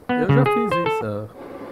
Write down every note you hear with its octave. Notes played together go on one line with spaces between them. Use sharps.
B3
C#3
G#4
C5
A4